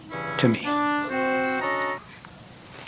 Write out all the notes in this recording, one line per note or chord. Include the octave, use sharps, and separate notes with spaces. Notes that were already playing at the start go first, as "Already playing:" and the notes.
G2 C#3 E3 C#4 E4
D4
C4 F#4 C5
C#4 D4 F#4 A4 D#5 A#5